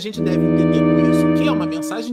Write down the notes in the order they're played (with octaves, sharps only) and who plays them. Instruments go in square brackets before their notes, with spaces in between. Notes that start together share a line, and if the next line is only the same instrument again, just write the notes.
[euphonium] E2 [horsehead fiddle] D#4 D5